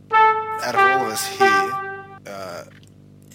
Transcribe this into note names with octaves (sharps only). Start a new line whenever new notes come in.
A4
G4
G4